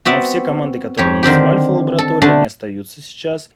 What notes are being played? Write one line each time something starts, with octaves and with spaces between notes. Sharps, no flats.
B3 C4 F#4 D5 E5
F2 G4 C#5
D3 D#3 C4 G4
A4
D3 A3 D4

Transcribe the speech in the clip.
Но все команды, которые есть в Альфа-лаборатории, они остаются сейчас.